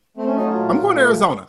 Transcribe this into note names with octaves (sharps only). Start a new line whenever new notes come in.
A3 C4
C#4
F#3 D#4
F4
A#2
A#2
A3